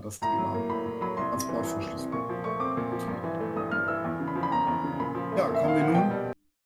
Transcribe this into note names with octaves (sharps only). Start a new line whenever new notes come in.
A2 A#5
F#3
A#3
A2 B5
A2
F#3 B5
C2 C6
C3
E3
C2
C2
C3
A#2 C#6
F3
A3 C#6
C4 D6
A#2
F3
G2
E3
A3
G2 D#6
G2 F6
E3 E6
E2
C#3
B5
F3
B5
E2 A#5
E2
C#3
A#2 B5
F3
A3
A#2
E5
A#2 F5
F3 F#5
B2 G5
G3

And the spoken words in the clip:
das Thema Transportverschlüsselung. Ja, kommen wir nun